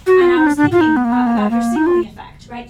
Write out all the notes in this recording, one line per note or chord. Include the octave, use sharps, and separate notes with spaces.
F#4
F4
D#4
D4
D4
F4
D#4
B3
A#3
B3
A#3
G#3
A#3
D#4
F4